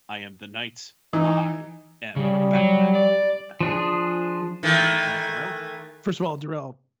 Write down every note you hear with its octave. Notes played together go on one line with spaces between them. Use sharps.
E3 D#4
C#3 G3
F#3
D5
F3 D4 G#4
D#3 E3 A3